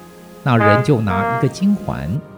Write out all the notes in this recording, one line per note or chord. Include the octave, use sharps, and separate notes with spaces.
G#3
A#3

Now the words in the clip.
那人就拿一个金环，